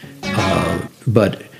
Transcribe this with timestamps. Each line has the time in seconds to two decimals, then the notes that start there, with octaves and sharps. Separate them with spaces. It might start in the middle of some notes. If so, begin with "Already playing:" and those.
0.03 C#3
0.23 D2 G2 C#4 F#4
0.36 A#2 E3 C4
0.54 D2 D#4
0.69 E2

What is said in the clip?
uh, but